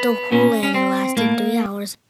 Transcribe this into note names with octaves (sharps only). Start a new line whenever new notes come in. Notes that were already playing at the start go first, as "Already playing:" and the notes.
Already playing: B3
A#2 C#4
C#4
C4
A2 A#3